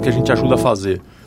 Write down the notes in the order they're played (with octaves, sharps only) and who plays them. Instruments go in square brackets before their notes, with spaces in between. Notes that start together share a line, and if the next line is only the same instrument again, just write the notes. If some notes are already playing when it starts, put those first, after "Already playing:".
Already playing: [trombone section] B1 A2 E3